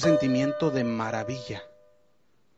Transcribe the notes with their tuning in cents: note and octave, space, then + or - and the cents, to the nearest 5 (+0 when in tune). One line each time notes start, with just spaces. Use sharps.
B4 +25 D5 +35